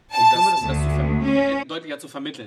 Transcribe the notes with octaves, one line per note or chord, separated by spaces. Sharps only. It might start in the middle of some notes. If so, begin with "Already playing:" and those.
A5
D2
C#4